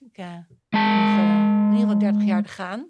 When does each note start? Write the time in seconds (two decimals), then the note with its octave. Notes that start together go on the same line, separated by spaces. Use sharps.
0.74 G#3 A5